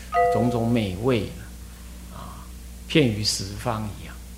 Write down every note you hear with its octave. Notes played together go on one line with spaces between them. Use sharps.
B4 F5 D#6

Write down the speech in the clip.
种种美味啊。片于十方一样，